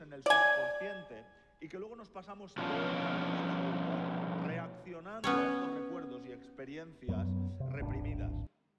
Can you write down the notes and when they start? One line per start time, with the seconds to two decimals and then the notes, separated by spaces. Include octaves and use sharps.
0.26 D5 G#5
2.58 B2 F3 C#4 D4 F4 G#4
5.24 B3 C#4 C#5
7.08 F#2 F#3 B3
7.60 C3
7.79 D1 G#1 D4